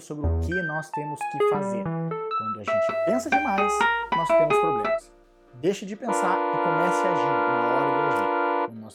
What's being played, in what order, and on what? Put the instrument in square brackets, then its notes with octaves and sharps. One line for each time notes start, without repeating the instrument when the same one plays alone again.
[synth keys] E2
G6
A5
G#5
G#4
G3
E3
A4
E6
[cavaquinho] E5
E5
G5
G#4
A#4
B5
E4
G#4
E5
[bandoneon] D4 F4 A#4 B4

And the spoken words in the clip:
sobre o que nós temos que fazer. Quando a gente pensa demais, nós temos problemas. Deixe de pensar e comece a agir na hora de agir. Quando nós